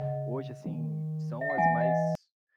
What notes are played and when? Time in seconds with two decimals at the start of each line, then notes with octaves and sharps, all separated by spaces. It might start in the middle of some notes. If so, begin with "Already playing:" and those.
Already playing: C#3 D#5 F#5
0.66 D#3
1.41 E5
1.50 F#5
1.57 E3 E5 G#5
1.81 D#5 F#5